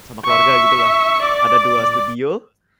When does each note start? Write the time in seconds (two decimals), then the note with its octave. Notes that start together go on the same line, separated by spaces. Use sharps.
0.24 E5 C#6
1.22 D5 D6